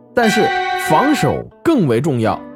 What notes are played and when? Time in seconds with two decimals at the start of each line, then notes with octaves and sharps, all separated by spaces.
0.23 F#4 F#5 G5 B6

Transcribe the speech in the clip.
但是防守更为重要。